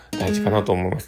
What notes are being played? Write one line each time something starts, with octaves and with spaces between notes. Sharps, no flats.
D#4
F#3
G#3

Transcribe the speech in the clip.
大事かなと思います。